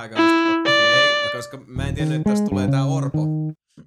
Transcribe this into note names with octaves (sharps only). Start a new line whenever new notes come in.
E4
D5
D#1
D#3
G#3
G2
C#3
D#3